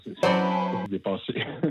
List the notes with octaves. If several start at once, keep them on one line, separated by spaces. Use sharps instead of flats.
F#3 C4 C#4 E4 B4 C5 D5 A5